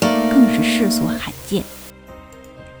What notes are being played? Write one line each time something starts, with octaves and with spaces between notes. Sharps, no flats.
A3 A#3 D#4 D5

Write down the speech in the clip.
更是世所罕见。